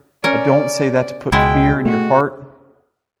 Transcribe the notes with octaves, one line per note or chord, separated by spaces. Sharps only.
C#4 A#4 D5
C#2 B2 G#3 E4 G5
A3 F#4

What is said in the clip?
I don't say that to put fear in your heart.